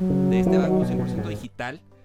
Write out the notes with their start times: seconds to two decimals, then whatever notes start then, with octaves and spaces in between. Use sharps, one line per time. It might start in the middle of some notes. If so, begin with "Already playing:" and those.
Already playing: F#3
0.10 C#3
0.46 E3
0.63 D#3
0.82 B2
0.99 B2
1.17 G#2